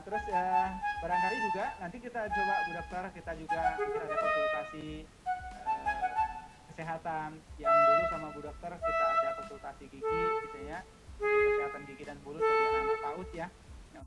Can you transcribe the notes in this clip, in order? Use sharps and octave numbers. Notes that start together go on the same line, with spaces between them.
G#5
A5
A5
G#5
A5
G#5
G#5
F#5
G#4
A4
D#5
E5
D#5
F#5
A5
G#5
F#5
A5
E5
E5
A4
G#4
A4